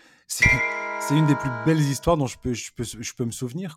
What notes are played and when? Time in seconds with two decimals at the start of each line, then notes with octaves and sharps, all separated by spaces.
0.42 G#3 E4 A#4 B6 C7 D7